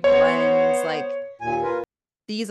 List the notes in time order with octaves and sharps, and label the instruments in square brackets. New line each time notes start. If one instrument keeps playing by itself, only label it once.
[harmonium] B3 C5 [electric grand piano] C#5
[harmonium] D#2 A#2 G#5
F4 A#4 B4